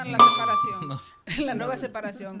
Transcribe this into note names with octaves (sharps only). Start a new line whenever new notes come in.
D6